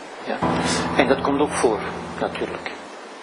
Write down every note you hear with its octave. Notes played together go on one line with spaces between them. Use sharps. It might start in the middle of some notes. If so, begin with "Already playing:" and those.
F1 A#1 D#2 B3 E4 B5